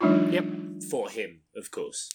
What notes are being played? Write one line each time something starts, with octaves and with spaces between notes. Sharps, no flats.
E3 F#3 G#3 D4 D#4 F4